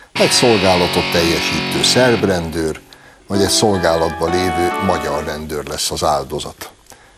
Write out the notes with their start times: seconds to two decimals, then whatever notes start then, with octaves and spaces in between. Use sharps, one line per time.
0.16 C#3 F#3
3.34 G3 E4
3.73 G4 D5 G#5
4.28 A3 F#4 D#5 F#5
4.70 D4 A4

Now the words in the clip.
egy szolgálatot teljesítő szerb rendőr, vagy egy szolgálatban lévő magyar rendőr lesz az áldozat.